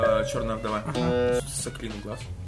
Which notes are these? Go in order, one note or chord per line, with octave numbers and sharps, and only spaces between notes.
C#5 D5
B2